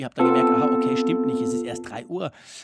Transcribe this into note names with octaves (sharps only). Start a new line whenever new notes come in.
B3 C4 F4 A4